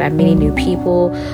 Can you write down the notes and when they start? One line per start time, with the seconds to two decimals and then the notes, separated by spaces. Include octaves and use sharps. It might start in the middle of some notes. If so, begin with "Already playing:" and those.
0.19 F#3
0.37 C#2
0.57 C4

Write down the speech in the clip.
I'm meeting new people.